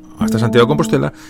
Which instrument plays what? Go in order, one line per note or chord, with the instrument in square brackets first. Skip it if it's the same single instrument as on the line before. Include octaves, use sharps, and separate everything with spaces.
[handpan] A3